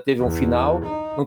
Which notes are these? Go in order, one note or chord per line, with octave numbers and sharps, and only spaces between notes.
E2
D#4